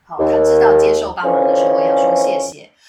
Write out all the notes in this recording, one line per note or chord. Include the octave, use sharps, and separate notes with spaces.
D#2
F2 D3 E3 F3 C#4